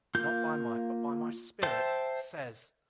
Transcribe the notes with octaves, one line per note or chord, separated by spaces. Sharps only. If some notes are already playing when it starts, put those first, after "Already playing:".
A#3 F4 G6
C5 E5 G5 A5